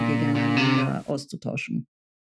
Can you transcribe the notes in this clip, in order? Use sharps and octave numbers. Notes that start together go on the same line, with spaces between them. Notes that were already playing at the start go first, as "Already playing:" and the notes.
Already playing: A#2
A#2
C3